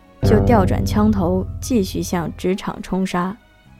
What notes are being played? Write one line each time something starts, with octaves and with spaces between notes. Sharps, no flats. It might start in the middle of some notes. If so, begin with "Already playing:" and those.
E1 G2 C3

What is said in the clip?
就调转枪头继续向职场冲杀，